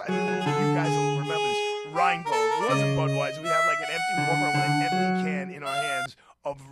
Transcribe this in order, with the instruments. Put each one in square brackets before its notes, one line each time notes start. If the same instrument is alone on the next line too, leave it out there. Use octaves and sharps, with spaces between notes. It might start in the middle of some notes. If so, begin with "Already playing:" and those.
[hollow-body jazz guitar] F#3 [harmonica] G#4
[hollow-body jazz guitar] F#3
[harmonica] G#4
[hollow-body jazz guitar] D3 [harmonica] A4
[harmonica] G#4
G#4
G4
A#4
A4
A#4
D5
[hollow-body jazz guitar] C#3 [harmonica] D#5
[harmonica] D#5
E5
F#5
[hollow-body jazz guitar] D3
D3
F#3
[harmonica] F5